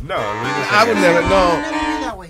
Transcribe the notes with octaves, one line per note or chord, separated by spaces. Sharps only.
G#2 A#4
G2
G4
G#2
A#2 D4
C3
D4
D3
D3 D#4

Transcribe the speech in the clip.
No, Luis no I would never, You no. would never be that way.